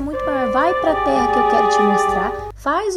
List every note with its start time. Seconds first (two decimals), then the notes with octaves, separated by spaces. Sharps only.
0.13 C5 D5
0.84 G4 G#4